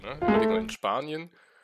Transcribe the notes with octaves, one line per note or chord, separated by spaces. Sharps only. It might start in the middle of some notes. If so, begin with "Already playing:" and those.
F4
G#3
A3